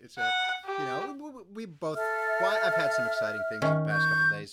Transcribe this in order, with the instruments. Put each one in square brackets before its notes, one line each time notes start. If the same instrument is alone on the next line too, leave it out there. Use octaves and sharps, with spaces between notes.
[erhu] F#5
G4
[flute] A4 [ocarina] E5 [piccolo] F6
[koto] D#3 C#4
[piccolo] C#6 [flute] G6